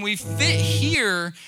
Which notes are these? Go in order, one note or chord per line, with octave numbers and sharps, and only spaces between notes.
G#2 E3